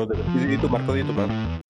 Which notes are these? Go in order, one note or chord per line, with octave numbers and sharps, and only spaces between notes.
F1
F3
A2
A1
C3
F#2
D3
G2
A2
E2